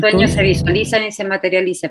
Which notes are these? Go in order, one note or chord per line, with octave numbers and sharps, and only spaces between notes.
F#1 E2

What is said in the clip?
Los sueños se visualizan y se materializan.